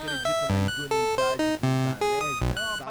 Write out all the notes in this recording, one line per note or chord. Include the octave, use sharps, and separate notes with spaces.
G6
E5
G2
F#6
A4
C5
D#4
C3
G#4
D#6
B1
F#6